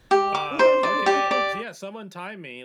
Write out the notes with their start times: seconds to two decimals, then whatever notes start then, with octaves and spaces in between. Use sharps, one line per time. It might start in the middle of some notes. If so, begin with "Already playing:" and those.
0.11 G4
0.35 D6
0.59 C5
0.83 D5
1.06 G4
1.31 D5